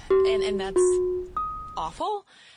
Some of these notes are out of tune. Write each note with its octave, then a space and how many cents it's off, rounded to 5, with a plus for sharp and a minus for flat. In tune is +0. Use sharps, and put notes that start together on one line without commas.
G4 -35
F#4 -30
D#6 +10